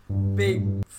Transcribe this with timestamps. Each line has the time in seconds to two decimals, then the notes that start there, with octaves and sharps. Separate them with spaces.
0.09 G2
0.47 A2
0.53 G2